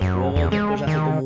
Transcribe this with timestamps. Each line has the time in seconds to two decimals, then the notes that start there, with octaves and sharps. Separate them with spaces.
0.01 F#2
0.36 E2
0.52 G#3
0.87 D#3